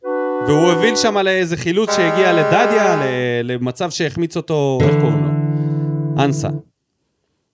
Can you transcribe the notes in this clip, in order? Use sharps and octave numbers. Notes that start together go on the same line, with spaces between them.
D4 F#4 B4
G3 G#3
D3 E3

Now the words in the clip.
והוא הוביל שם לאיזה חילוץ שהגיע לדדיה, למצב שהחמיץ אותו, איך קוראים לו? אנסה.